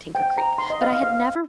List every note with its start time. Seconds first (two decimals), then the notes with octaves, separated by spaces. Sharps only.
0.15 C5 G5
0.37 C5 A#5
0.58 D#4 C6
0.70 D#5
0.81 D#4 F5
0.92 F5
1.03 C5 F5